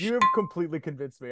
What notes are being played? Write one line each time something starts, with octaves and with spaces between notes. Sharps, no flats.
C6